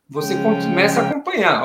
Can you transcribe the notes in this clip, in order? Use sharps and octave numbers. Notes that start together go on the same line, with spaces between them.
C#3 F3 G#3 C#4 G5